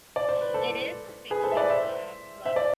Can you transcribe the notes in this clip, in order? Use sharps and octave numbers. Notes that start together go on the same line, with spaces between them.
D5
C5
B4
A4 C5
G#4 B4
A4 C5
E5
B4 D5
C5 E5
C5 E5
D5